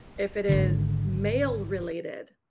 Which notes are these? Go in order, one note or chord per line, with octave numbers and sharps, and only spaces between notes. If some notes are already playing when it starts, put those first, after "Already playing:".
G#1 D3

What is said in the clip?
If it is mail related,